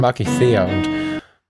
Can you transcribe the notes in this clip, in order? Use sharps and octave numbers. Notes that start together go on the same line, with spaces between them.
F#1 E2 C#3 G#3 B3
D#4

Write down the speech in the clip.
mag ich sehr und